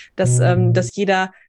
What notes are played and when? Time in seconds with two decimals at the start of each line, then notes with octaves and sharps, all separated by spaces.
0.24 B2
0.56 A2
0.61 A#2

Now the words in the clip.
dass, ähm, dass jeder